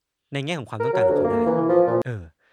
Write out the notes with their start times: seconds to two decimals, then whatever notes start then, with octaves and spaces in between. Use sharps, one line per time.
0.80 A#4
0.93 F#3
1.09 D2
1.24 A#3
1.46 E3
1.69 F3
1.87 A#2